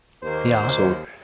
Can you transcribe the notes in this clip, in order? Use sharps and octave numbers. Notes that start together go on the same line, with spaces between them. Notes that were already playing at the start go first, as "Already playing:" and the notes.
D#2 A#3 C5